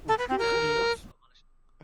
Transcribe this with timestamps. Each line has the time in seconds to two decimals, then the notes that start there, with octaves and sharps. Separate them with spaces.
0.08 A4
0.18 B4
0.29 C4
0.39 A#4